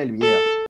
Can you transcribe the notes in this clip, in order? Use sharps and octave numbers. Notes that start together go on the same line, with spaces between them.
A4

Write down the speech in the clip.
el video.